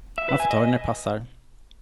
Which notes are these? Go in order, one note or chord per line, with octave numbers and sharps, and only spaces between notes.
E5
B4
G#5
D#5